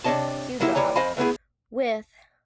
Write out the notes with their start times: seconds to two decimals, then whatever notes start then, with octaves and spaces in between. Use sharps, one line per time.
0.04 C3 D4 B4 C#5 D#5 A5
0.60 G#2 F#3 A#3 E4 G4
0.75 D#2 E3 G3 C#5 A#5
0.96 F2 C5 D#5 F5 G#5 B5
1.17 A3 B3 E4 G#4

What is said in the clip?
Q drop with